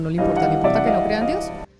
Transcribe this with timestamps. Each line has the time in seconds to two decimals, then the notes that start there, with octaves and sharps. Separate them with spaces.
0.18 G2 E3 G3 D#5 F5
0.36 F#5
0.40 D#5 F5
0.64 D5 E5
0.75 F#5
0.86 D#5 F5
1.21 D#5 F5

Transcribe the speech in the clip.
¿No le importa? ¿Le importa que no crean Dios?